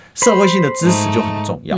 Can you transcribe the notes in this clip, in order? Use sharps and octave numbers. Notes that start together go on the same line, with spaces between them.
C5 B5
G#2 A3 D#4